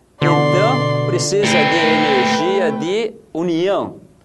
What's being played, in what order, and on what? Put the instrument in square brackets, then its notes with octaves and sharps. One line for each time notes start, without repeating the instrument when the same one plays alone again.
[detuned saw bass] B2 [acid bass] D3 [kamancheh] D5 C6
[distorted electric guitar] A#2 C4 [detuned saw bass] A3 [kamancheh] B4 G5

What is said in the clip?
então precisa de energia de união.